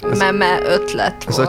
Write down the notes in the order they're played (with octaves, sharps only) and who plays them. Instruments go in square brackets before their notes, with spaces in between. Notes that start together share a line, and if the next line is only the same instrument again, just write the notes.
[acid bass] G1 [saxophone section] G#4